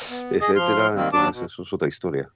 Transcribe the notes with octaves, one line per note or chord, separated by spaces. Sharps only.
B3
G#4 D#5 D#6
F3 C6 F6
D#3 G3 A#3 C4
D#2 F#3 D4 A5 D6
B2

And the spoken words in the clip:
etcétera, entonces eso es otra historia.